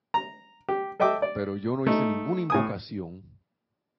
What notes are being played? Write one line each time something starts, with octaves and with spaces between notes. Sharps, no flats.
A#5
G4
A4 D#5 E5 G5 D6
D5
A3 D#4
A2 G#5 D#6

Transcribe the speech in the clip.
Pero yo no hice ninguna invocación